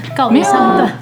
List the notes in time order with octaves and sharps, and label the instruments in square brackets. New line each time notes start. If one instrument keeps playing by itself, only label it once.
[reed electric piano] E5
G#4 C#5
D#4 C#5 F5 A5 B5
C4 D4 D#4 F4 G4 G#4
F#3 A#3 D4 F4 G#4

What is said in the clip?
告别上一段。